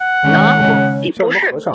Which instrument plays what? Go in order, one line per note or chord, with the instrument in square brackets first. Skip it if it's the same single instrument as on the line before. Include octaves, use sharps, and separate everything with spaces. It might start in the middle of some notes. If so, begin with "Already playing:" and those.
Already playing: [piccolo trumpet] F#5
[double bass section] D#3 G#3 C#4
C#3 G#3 C#4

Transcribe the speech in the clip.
不是田啊伯光，也不是叫什么和尚？